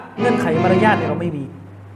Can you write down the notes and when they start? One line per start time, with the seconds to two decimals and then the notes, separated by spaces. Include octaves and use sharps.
0.17 A#2 E3 G#3 B3 G4 G#4
0.49 G#2 C3 E3 F#3 A3 F4